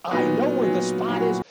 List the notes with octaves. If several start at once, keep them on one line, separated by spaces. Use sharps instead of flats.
A#2 F#3 B3 D#4
A#2 F#3
A#2 F#3 E4
F#4